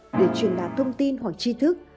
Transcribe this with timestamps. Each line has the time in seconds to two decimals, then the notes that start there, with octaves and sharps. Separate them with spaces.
0.13 F#2 A#2 F3 G#3 E4 F4